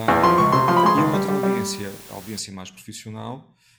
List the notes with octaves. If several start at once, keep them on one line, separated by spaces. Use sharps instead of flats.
E2
F3 C6
C#2 C#6
C3 C6
F3 C6
B5
G#3 C6
C#2
G3
G3
G3